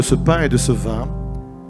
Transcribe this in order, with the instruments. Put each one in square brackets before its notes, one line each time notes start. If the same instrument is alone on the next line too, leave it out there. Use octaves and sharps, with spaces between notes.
[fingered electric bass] G#1 C3 F3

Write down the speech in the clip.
ce pain et de ce vin